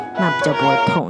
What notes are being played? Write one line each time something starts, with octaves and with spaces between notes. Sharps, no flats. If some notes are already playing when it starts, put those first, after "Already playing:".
Already playing: F#5 G#5
B4 E5
C#5
A#4
F5